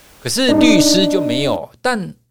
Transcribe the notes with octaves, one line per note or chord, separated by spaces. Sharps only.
D4 D#4